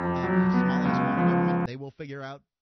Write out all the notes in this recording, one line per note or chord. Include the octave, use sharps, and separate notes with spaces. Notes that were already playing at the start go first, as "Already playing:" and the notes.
Already playing: F2
F#3
B3
C#2
F3